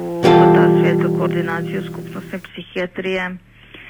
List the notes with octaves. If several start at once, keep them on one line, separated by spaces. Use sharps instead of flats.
B2 E3 G3 F4 A4